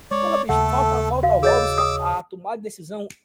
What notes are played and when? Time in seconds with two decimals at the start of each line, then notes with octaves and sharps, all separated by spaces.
0.11 G#3 C#5 D5
0.49 D#2 C#3 A3 A4 F#5
1.23 F#4 F5
1.43 G#4 C#5 D#5 D6 E6
1.78 D#6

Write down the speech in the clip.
porra, bicho, falta, falta ao Robson a tomar de decisão